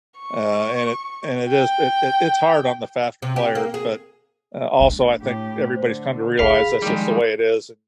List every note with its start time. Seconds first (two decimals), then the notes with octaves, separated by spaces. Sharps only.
0.19 C#6
1.50 G5
3.22 C3
3.36 G4
3.55 A#3
3.74 G#4
4.80 A3 D4
5.21 A2 G4
5.76 D3 C5
6.39 F#3 F4 G#4 F5 B5 B6
6.82 D#3 F3 G3 G#3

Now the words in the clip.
uh, and it and it is it, it, it's hard on the faster players, but uh, also I think everybody's come to realize that's just the way it is, and